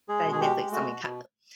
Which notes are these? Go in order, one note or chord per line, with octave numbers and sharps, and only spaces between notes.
G#3 G#4
B2
G#4
G#3 G4
G#3
A3 F#4
B2
B2